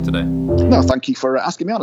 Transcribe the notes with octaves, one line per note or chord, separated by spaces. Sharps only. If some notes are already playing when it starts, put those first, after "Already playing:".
Already playing: C2 C3 E3
F2 C3 F3 D5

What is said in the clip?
today. No, thank you for asking me on.